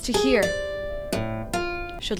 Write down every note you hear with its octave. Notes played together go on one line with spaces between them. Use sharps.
G#4
D5
A2
F4